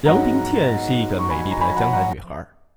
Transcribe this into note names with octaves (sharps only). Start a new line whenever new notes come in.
G#2 F#3 B3 F#5 A#5
C#6
G#5 B5
A#5
G#5 B5
F#5 A#5
F#5 A#5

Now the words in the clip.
梁冰倩是一个美丽的江南女孩。